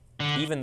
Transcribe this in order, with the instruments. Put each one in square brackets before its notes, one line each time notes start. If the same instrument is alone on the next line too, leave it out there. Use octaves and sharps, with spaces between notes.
[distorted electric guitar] D3